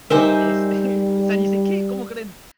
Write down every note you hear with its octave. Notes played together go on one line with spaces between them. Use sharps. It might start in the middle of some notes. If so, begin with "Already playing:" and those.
G3 D#4 A#4 C5 E5 G#5 D6